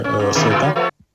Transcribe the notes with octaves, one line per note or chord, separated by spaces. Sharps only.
C#4
G#2
G#2 B2 D#3
A2 D3
F#3
F3 A3 B3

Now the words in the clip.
sveta,